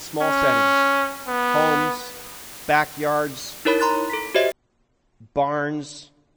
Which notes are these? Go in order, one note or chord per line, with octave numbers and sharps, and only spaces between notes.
C#4
B3
D#4 E4 A#4 C#5 B5
A#5 C6 F#6 A6
A4 B6
F#4 G4 C5 C#5 D#5 E5